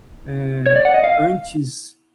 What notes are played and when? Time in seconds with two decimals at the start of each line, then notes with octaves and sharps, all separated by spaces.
0.66 C#5
0.76 D5
0.85 F#5
0.94 D#5
1.04 F5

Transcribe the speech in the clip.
é, antes